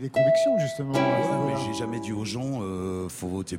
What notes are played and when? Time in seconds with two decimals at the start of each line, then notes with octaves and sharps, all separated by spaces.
0.16 E5
0.94 G3 C#4 E4 C#5 G5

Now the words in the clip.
des convictions, justement, à ce Ouais, mais j'ai jamais dit aux gens euh, faut voter